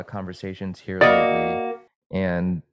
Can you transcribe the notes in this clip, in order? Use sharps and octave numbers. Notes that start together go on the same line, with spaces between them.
A#3 F#4 D5 D#5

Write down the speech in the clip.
of conversations here lately and